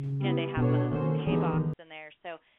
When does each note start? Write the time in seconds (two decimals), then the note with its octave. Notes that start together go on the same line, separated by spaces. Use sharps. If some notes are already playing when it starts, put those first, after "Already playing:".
Already playing: C#3
0.22 G3 B3 E4
0.56 B2 B3 D4 F#4 A4 C#5
0.91 D#3 A#3 C#4 F#4 A4 C5
1.27 D3 E3 G3 B3 D#4 G#4
1.53 D#3